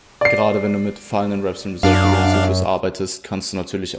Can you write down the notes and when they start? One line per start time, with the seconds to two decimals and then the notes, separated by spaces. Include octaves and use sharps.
0.21 D5 C7
1.83 F#2 D4 F5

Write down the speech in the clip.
gerade wenn du mit fallenden Reps in Reserve über den Zyklus arbeitest, kannst du natürlich